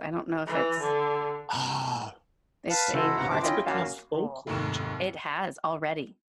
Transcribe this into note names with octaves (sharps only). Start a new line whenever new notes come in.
E3
D3
B4 F5 A5
G#3 E4 F#4 A4 C5
D#2 G#2 C#3 B3 F#5 A#5
D2 G2 C3 D4 C5 D6
C#4 E4 F4 D#5 G5
F#2 A#3 C#4 F#4 F5
F1 D#2 G#2 C#6 E7